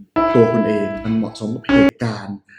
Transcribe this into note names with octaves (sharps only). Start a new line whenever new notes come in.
E4
C#4